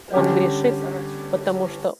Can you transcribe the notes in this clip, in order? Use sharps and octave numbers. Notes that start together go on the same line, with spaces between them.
D3 G3 C#4 G4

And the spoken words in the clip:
он грешит, потому что